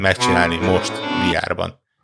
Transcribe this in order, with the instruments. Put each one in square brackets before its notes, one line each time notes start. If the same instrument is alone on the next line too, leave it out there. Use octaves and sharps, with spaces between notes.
[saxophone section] B2
[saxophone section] A2 [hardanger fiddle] C#4
[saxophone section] G#2
A2
[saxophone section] B2 [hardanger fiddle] D4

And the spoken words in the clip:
megcsinálni most VR-ban.